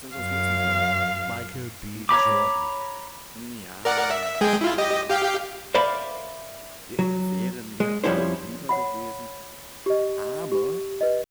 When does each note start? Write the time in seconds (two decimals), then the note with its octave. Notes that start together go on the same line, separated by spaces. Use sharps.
0.15 F#2 F5
2.09 C#5 A#5 B5 D6
3.85 A#4 D5 F#5
4.11 E5
4.41 G#3 G#4 G5
4.61 E4 F4
4.78 G4 D#5
5.10 G4 F5 G5
5.74 A#4 C5 D5 E5 F5 B5
6.99 F#3
7.80 G#3
8.04 F2 F3 G3 C#4 E4 C5
8.69 C#5 F#5 B5
9.86 G4 D#5
10.52 G4
11.01 B4 D#5